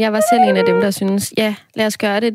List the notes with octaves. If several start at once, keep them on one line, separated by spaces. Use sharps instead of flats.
D#5
F5
F#5
C5
A#4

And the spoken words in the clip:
Jeg var selv en af dem, der synes, ja, lad os gøre det.